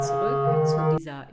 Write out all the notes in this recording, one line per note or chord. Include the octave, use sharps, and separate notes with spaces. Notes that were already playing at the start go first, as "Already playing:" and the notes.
Already playing: C#3
D#3
D#3